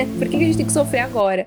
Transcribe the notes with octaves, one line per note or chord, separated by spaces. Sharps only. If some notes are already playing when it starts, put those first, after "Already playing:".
Already playing: A2 A3 C#4
F3
A2